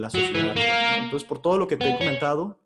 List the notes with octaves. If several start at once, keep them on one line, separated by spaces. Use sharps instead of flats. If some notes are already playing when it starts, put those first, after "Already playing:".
F#3
E3
A#3
B3
C#4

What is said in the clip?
la sociedad actual, ¿no? Entonces, por todo lo que te he comentado,